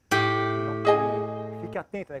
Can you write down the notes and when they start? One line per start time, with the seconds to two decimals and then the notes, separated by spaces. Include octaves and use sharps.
0.11 A2 G4 G5
0.85 G#4 D#5 G#5